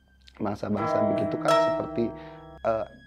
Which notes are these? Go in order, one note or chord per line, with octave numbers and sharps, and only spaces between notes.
D#3 E3 E4
A#4 E5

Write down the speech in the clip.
bangsa-bangsa begitu kan seperti eh,